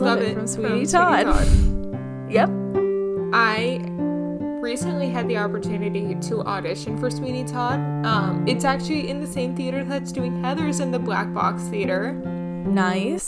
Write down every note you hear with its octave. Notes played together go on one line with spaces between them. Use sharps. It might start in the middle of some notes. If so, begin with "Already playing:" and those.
Already playing: G3
C3
G3
D4
G3
C3
G3
G4
F3
F3
D4
D4
F3
G4
F3
D3
D3
D3
D3
D3
F3
A#3
F3
F3
C4
F3
F3
C4
F3
C4
F3
G3